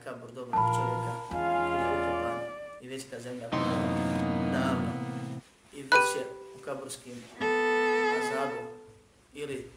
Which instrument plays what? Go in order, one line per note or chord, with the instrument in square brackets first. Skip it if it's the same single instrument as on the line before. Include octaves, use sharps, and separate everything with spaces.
[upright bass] A#1 E3 [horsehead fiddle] F4 A#4 [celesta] A5 B5
[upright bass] E2 [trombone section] G#3 C#4 F4 [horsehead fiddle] F5 G#5
[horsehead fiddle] D5
[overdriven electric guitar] F#2 C6 [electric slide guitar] A2 C3 E3 [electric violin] A#3 B3 [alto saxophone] D#4
[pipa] G4 B4 B5 [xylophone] F#6 D#7
[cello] B3 A4